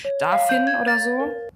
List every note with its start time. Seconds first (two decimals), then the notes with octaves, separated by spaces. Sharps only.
0.05 C#5
0.32 F5
0.49 G6
0.67 G#6
0.88 A6
1.20 A#4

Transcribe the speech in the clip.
Darfin oder so.